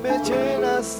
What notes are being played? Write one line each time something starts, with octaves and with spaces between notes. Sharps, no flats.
D4
G#4
C#5
G#4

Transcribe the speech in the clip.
me llenas